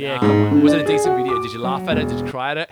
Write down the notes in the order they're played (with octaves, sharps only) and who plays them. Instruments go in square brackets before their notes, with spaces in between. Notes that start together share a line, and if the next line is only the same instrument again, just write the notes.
[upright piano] G#2
D3
D5
G#4
F#4
D6
F#3
E1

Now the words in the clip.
Yeah, Um, come on now, Was it a yeah. decent video? Did you laugh at it? Did you cry at it?